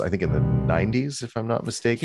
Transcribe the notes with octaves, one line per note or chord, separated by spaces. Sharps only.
C2 B2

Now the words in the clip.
I think, in the '90s, if I'm not mistaken.